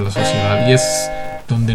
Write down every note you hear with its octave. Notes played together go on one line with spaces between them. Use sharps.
D#3 C4